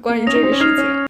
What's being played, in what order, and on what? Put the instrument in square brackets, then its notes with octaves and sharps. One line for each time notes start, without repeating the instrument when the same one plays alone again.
[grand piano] A#3
[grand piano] C#4 [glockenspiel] D#6 A#6 F7
[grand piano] D#4
C4
C#4
[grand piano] D#4 [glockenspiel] F6 G#6 C7 F7
[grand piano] C#4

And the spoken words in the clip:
关于这个事情？